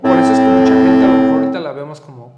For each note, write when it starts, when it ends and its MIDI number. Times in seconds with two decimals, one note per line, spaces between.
0.04 1.56 45
0.04 1.56 60